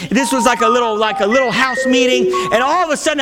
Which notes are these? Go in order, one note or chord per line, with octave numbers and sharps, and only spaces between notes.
A#5
A#5
D#6
G5
B6
A#6
C5
B4
F#4
C#6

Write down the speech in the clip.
This was like a little, like a little house meeting, and all of a sudden